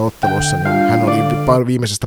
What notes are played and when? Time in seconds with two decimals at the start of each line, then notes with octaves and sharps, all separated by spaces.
0.23 D3 G5
0.65 G3 D4 F4 F5
1.07 D3 D5